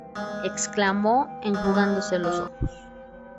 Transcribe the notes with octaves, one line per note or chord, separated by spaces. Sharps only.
G#3
G#3
G3
G#3
F3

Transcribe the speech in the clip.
exclamó enjugándose los ojos.